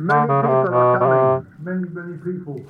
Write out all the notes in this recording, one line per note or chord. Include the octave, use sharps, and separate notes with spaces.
D3
C#3
C#3
C3
B2
B2
C3